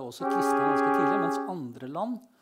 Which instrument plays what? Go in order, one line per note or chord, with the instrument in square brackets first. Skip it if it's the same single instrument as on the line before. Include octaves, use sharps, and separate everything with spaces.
[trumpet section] C#4 G4 G#4